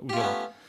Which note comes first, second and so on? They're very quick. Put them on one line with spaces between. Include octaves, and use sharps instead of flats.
G4 F4 A3 C#4 B3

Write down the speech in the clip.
udělat,